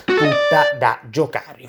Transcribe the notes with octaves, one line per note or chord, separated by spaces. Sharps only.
F#4
A4
D#5
D5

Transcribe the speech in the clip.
tutta da giocare.